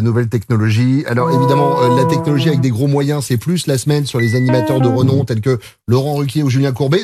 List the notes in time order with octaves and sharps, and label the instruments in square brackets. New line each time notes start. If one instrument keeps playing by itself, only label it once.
[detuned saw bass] E3 [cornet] B4
[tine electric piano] B6
D#4
C4
A1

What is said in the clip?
nouvelle technologie. Alors évidemment, la technologie avec des gros moyens, c'est plus la semaine sur les animateurs de renom tels que Laurent Ruquier ou Julien Courbet.